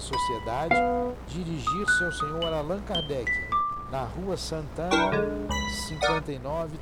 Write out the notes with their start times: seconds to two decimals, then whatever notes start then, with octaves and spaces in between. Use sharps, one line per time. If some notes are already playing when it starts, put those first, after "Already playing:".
0.13 B5
0.71 B3 F5
1.67 D#6
1.88 F#6
2.20 D#6
2.42 F#7
2.95 G7
3.27 B6
3.52 D6
4.91 D4 E4 A#4 B4 G5 C#6
5.12 D3 G#3
5.49 C#2 B5 B6
6.01 A#4 D5 F#5 D#6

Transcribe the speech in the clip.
sociedade, dirigir-se ao senhor Allan Kardec, na rua Santana, 59,